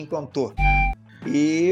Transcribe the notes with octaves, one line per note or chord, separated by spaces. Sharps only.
G1 G5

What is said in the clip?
encantou. E